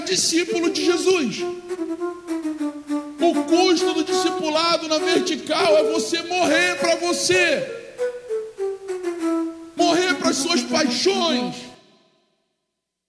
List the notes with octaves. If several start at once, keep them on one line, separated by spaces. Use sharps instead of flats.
A4
G4
F#4
F4
F#4
E4
E4
F4
E4
D#4
D4
D4
C#4
D4
E4
F#4
F#4
F#4
G4
G#4
A4
C#5
C#5
C#5
C#5
D5
C#5
C5
A#4
B4
A4
G4
F#4
F4
E4
D#4
C#4
C4
C#4
B3
B3
B3
A#3
B3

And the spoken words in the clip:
discípulo de Jesus. O custo do discipulado na vertical é você morrer para você, morrer para as suas paixões.